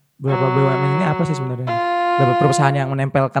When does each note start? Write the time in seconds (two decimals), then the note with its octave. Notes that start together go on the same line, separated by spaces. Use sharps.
0.29 F#3
1.67 F4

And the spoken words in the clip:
beberapa BUMN ini apa sih sebenarnya gitu perusahaan yang menempelkan